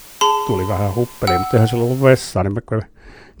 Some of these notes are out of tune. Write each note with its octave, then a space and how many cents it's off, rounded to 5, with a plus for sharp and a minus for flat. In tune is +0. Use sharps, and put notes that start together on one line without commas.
G#4 +0 A5 +0 C6 -45
F#5 +10 E6 -10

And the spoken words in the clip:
tuli vähän huppeli, mutta eihän se ollut vessaa, niin mä